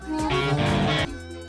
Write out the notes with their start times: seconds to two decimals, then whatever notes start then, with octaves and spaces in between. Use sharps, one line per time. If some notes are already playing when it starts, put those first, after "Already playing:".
0.07 D#4
0.31 C#3 F#4
0.43 D3
0.58 G2 A#2
0.87 D#3 C#4